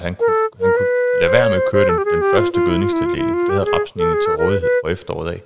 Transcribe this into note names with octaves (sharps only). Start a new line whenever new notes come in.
A#4
A4
A#4
B4
C5
C#5
C5
C5
A4
G4
G#4
G4
F4
F4
E4
F4
E4
F4
E4
F4
G4
G4
G#4
A4
G#4
A4
A#4
B4
B4